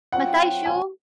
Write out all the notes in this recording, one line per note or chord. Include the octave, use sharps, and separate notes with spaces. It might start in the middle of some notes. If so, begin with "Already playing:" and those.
F#3 C4 F4 F#5
F#3 G#5